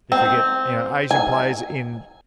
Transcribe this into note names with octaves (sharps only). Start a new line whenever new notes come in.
C4
G#5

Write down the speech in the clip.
if we get you know Asian players in